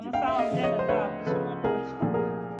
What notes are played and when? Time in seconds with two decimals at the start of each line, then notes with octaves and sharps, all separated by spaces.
0.13 D2 F5 G5
0.28 E5
0.38 D#5 F5
0.51 C#3 F3
0.63 C#5 D#5
0.79 C5
0.88 D2 B4 C#5
1.26 C#3 F3 A4 B4
1.64 C2 G#4 A#4
2.02 A#2 F3 A3
2.14 G#4 A#4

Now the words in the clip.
Ну, на самом деле, да, почему нет?